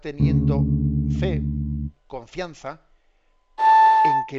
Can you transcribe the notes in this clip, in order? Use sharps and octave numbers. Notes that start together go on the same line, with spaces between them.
D2 C#3
A5